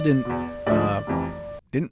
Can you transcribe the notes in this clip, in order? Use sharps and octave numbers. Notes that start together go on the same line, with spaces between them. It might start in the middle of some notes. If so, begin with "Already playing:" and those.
Already playing: D5
E2 B2
D2 D3 F3 D5
F1 F2 E3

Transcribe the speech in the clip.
didn't uh, didn't